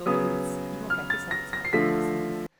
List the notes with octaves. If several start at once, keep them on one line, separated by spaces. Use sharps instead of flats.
C#3 F#3 B3 D#6
F6
A6
A#6
A#6
C7
D3 F3 A3 B6